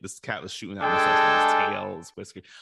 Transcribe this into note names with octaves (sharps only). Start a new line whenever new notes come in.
G#3 D4 G#4 A4 G5 G#5